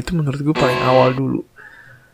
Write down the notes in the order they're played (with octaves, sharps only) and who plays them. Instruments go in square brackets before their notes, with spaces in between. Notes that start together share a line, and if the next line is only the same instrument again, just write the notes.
[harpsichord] B2 E4 [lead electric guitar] A3 C5